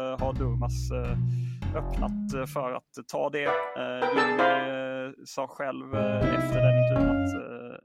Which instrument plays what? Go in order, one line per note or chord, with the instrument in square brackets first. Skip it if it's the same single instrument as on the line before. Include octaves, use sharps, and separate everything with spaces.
[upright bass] C2 A#2
B1
B2 F3
F1
G#3
D3
[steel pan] B4 D5 E5 F#5
A#4 B4 G5
D4 G#4 A4 A5 E6
E4 C5 D5 F5 B5
[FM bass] A2 [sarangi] G#3
[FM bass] C3 [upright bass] B3 D#4 [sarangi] E4
[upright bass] B2 [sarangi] D#5
[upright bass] F#2 D4 [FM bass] C#4 [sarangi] F5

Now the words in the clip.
har Durmas öppnat eh, för att ta det. Eh, Jimmy eh, sa själv efter den intervjun att